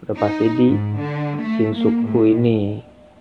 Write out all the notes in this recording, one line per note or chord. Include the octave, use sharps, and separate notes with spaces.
D#4
G#2
D3
A3
A#3
A2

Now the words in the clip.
Udah pasti di Shin Suk Hu ini